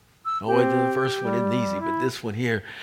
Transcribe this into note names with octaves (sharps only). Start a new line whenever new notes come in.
E6
C4 G4
G3
E4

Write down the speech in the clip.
Oh, the first one isn't easy, but this one here,